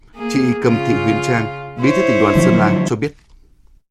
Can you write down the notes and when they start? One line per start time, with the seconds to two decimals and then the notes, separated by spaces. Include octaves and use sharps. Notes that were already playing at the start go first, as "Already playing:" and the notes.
0.15 A#3 G#4
0.66 C#3 F4
1.81 E4 C5 C#5
2.35 D3 F3 F#3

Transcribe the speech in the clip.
Chị Cầm Thị Huyền Trang, Bí thư tỉnh đoàn Sơn La cho biết.